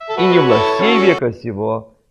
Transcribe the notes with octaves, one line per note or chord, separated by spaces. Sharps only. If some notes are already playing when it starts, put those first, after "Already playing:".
Already playing: E5
A4
F#4 B4
C#5
E4 A4
C#4 F#4 A4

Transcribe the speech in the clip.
и не властей века сего